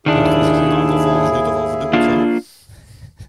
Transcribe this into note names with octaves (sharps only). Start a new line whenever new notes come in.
D#2 D#3 D4 E4 G#4
A#3 D4 F4